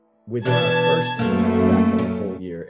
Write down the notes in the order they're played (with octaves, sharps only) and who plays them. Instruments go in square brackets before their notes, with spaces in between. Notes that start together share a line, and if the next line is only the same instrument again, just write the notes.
[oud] B2 E3 D4 [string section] A5 G#6
[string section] F#2 A3 [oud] A#3 C5
[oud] C#4